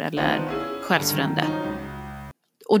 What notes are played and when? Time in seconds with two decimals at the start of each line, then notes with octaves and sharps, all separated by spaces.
0.17 D#3 B3 C4 D4 D#4 F4
0.47 C#4 E4 G#4
0.94 G2 D3
1.10 D#3
1.42 F3 F#3 C#4 D#4
1.64 C#2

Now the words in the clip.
eller själsfrände. Och